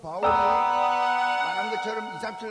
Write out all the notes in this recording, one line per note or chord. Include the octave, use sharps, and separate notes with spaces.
B3 D5 F#5 G5 A#5 D#6 E6